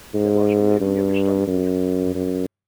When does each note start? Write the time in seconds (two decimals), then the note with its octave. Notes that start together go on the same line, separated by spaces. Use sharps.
0.14 G#2
0.80 G2
1.47 F#2
2.15 F#2